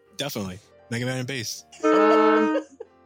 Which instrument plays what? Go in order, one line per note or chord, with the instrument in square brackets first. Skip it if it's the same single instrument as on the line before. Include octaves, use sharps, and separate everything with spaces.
[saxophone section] D#4 [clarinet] A4